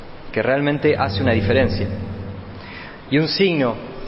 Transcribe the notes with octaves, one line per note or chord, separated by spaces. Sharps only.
F1 G2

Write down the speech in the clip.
que realmente hace una diferencia. Y un signo